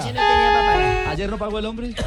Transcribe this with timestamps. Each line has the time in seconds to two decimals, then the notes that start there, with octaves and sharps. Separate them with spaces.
0.18 G#4 A5
0.74 F#4